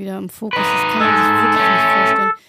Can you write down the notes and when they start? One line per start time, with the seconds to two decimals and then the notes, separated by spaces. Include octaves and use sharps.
0.53 D#4 B4
1.00 G#2 G#3 A4
1.56 A3 C#4